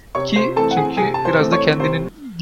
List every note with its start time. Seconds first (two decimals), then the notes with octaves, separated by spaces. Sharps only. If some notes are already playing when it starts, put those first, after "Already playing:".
0.15 C3 C#5 C#6
0.36 C5 C6
0.56 E3 A3 C4 A4 A5
0.71 F#5
0.77 G#4 G#5
0.97 C3 G#4 G#5
1.14 A5
1.25 C5 C6
1.38 E3 A3 C4
1.52 C#5 C#6
1.80 C3 C5 C6